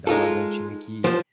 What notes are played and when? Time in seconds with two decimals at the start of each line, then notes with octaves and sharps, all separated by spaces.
0.07 G#3 D#4 F4 A4
1.04 F3 C5